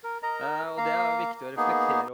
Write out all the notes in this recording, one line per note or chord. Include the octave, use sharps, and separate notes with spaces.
A#4
A#4 D#5 A#5
A#3 F5 A#5
A#3 B3 D#4 G#4